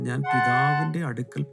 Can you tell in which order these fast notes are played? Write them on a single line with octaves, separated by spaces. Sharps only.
F#5 C6 A5 F#6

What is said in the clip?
ഞാൻ പിതാവിന്റെ അടുക്കൽ